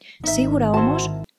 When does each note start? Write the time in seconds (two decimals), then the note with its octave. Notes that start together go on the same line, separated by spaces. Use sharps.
0.24 G#1 D#3 D#4 E5
0.74 E4 F#4 C5 A5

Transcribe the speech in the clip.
Σίγουρα όμως